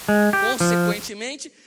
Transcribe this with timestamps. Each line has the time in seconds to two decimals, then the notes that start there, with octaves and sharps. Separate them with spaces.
0.09 G#3
0.33 G4
0.60 F3